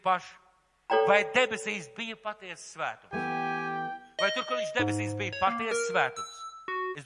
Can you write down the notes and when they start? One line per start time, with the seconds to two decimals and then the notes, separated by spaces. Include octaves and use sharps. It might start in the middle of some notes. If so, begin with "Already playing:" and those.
0.90 A4 C#5 D5 G5 A#5
3.13 E3 A3 B3 G4 G5 G#5
4.19 D#5
4.79 G#2
5.33 C#5
5.47 A#3
5.71 A#4
6.16 E6
6.68 F#4